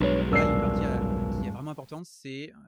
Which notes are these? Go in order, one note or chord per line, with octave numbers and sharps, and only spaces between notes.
B1 G2 G#3 D4 B4 C#5
D#1 D4 A#4 E6 C7